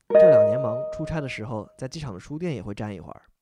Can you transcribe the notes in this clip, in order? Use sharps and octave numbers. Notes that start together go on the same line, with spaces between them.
A#4 D#5